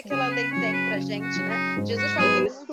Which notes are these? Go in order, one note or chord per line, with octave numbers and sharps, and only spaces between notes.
C#3 G#4
B4
F#3 C#4 C#5
B4
C#3
F#4
F#3 C#4
D#4
G#2
F#4
F#3 B3 D#4 G#4 B4